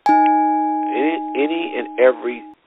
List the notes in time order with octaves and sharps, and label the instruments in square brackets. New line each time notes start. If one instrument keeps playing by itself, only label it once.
[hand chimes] D#4 G#5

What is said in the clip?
any, any and every